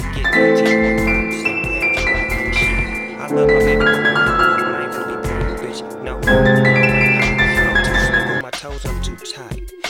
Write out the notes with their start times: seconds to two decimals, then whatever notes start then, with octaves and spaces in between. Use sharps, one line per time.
0.24 A6
0.33 E3 A3 C4 B6
0.71 C7
1.07 D7
1.45 E7
1.82 D7
2.07 B6
2.31 C7
2.56 D7
3.30 D3 A3 C4
3.49 B6
3.67 B6
3.80 F6
3.86 G#6
4.05 G#6
4.15 F6
4.28 E6
4.39 F6
6.27 C3 G#3 C4 G#6
6.45 A6
6.65 B6
6.76 D7
6.83 E7
7.01 D7
7.19 C7
7.38 A6
7.57 A6
7.75 G#6
7.94 A6
8.13 G#6